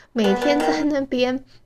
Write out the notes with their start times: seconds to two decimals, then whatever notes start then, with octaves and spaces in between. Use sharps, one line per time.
0.24 B3
0.42 B3
0.60 D#3